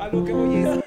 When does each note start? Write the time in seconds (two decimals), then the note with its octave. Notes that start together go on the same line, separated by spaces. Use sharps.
0.13 F3
0.33 C4
0.54 F3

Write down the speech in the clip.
a lo que voy es,